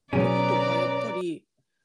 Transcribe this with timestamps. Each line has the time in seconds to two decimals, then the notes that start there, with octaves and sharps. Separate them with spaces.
0.13 B2 F#3 C#4 G#4 B4 D5 A#5